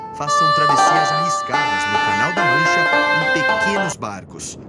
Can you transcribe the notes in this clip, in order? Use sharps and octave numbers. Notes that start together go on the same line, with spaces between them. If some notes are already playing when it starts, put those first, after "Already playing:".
Already playing: A4
D5
A4 D5
G4
F4
G4
D4 A4
A4
F4 C5
F4
F4
D4
C4
A3
G3